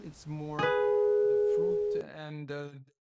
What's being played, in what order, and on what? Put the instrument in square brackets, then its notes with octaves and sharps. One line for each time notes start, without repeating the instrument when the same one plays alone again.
[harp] G#4 B4